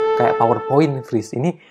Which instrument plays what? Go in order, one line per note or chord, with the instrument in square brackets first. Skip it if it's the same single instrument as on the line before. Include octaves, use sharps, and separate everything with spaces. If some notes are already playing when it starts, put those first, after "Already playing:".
Already playing: [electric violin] A4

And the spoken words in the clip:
kayak PowerPoint, Fris. Ini